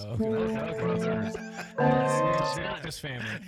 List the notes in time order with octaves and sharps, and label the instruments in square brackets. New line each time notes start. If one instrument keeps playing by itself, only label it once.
[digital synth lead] A3
[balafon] F3
[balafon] D3 A#3 C4 [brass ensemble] C5 C#5 D#5 [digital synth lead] A5